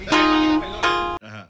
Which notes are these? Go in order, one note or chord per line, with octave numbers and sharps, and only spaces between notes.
D#3 A#3 D#4 F4 G#4
D#3 A#3 F4 G#4